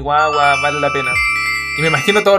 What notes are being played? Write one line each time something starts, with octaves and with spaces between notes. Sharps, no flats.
D6
E6
D7
E7
D7
C7
D7
B6
C7
B6
D7
F7
E7
D7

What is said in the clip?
guagua, vale la pena. Y me imagino todo